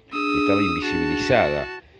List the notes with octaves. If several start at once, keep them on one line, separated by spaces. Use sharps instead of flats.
D4 G#4 D#6 E6
F#4 A5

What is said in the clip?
que estaba invisibilizada